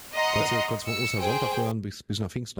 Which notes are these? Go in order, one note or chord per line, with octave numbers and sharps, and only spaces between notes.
D#5 F#5 A#5 C6
E6 C#7
G#4 C5 G5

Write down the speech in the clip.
Konntest, du konntest von Ostersonntag hören bis, bis nach Pfingsten.